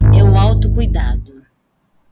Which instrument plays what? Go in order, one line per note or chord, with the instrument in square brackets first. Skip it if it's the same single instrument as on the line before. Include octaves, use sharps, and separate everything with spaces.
[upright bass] G#1 D#2